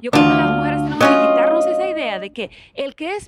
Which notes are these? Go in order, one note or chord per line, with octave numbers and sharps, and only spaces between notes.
D2 D4 F4
F#3 C#4 F4 D#5